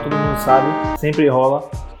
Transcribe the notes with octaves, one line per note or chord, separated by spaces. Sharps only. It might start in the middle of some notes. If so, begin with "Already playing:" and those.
Already playing: A#2
G#3
D#4 G4